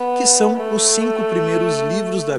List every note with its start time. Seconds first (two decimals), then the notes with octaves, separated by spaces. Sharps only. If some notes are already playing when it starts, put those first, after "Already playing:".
Already playing: B3
0.57 A3